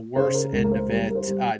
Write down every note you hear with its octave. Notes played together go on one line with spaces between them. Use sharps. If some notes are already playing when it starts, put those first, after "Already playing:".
C#3 C5
A#4
C#2 A#4
A#4
C5
G3 A#4
A#4
C5
G3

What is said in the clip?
worst end of it. Uh,